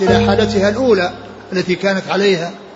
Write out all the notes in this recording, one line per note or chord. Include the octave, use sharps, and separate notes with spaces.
C2 G#2 G#3 A#4 F5